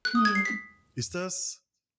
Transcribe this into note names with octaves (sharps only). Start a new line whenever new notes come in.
F#6
D#6
G#6
C7
B6